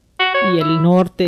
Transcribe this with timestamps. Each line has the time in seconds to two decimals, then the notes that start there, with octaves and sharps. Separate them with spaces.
0.20 F#4
0.34 C#5
0.61 E4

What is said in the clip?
Y el norte.